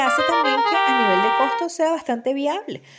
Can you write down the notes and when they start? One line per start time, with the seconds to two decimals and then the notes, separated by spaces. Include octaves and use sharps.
0.05 D5 F5
0.18 C5 D#5
0.31 A#4 D5
0.44 G#4 C5
0.57 A#4
0.65 G#4
0.73 G4 A#4
1.51 A#4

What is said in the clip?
hace también que a nivel de costo sea bastante viable,